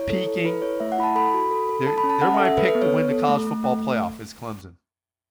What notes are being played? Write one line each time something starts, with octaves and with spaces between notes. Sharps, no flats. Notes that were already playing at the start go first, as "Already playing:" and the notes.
Already playing: E4 C#5
A4
A4
E4 B4
E4 C#5
A3 E5
F#5
E4 B5
A5
A4 B5
F#4
A4
A4
A4 A5
B5
C#4
A5
C#4 F#5
E5
A4
E5
A4 B4
B4
B3
C#5
B3
A4
A3
A3
A3